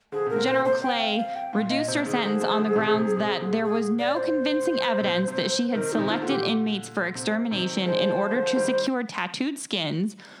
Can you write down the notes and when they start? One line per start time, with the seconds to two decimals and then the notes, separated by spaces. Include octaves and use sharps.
0.12 D3 F3 G#4
0.26 C3 A#4
0.36 A#2 D3
0.48 C5
0.59 C3
0.65 C5
0.83 G5
1.00 F5
1.18 F5
1.36 G5
1.53 A#2 F5
1.70 A#2 D#5
1.88 C3 C5
2.06 C3 D#3 G#4
2.23 D3 F3 G#4
2.41 F3 G#3
2.58 D3 F3
2.76 C3 D#3
2.94 C3
3.17 C3
3.40 A#2 D3
3.64 G#4
3.99 D5
4.17 C5
5.00 C3
5.05 A#2
5.28 C3
5.74 C3 D#3 A#4
5.93 D#4
5.98 C3 D#3
6.10 F4
6.22 A#2 D3
6.28 G4
7.15 C3
7.51 C3 D#3
7.86 F3 G#3 C5
8.09 F3 G#3
8.33 D3 F3
8.56 D#3 G3